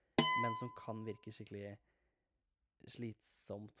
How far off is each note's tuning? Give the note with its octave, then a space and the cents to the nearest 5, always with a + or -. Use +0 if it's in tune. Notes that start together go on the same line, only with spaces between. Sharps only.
B5 +40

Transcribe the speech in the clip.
men som kan virke skikkelig slitsomt